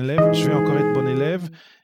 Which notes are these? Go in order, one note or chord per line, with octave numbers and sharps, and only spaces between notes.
G#2 E3 G#4 D#5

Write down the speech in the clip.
élève. Je vais encore être bon élève.